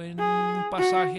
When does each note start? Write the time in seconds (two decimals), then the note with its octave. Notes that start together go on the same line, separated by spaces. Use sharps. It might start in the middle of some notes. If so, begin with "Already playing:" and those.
0.19 G#4
0.78 F#4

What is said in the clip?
en un pasaje